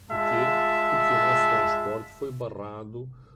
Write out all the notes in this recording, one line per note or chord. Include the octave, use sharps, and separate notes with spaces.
G#3 F4 E5 A5